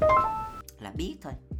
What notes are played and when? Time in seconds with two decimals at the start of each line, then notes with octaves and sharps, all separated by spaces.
0.02 D#5
0.09 C6
0.17 E6
0.24 A5